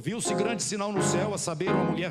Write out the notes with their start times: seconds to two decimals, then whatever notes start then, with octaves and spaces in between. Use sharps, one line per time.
0.25 B2 G#3 C4 F4
0.96 G2 D3 F3 G#3
1.66 F2 D#3 G#3 B3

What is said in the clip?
Viu-se grande sinal no céu, a saber, uma mulher